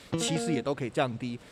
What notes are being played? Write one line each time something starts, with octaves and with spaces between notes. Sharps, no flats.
E3
A#3
C#4
A#3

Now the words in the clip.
其实也都可以降低。